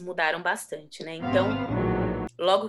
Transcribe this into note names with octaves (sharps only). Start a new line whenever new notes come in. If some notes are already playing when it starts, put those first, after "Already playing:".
G#1 C3 B3 C4 F5
A#1 E2 A2 D#3 F#3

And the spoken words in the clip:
mudaram bastante, né? Então, uhum. logo